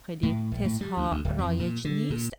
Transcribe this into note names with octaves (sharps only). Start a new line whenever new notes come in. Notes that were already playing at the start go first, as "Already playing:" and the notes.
A2
A#1
A2
G3
D2
D2
D1
F2
A#2
D3
A#2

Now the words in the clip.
خیلی تست ها رایج نیست.